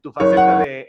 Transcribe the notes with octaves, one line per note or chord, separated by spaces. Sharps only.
F#1 C#5
F#5